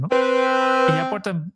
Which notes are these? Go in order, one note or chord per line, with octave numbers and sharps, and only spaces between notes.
C4 B4